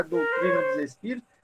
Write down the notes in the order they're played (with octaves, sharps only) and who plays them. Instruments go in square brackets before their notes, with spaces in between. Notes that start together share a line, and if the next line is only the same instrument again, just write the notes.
[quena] A#4
C5
C#5
C5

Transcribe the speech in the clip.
a doutrina dos espíritos,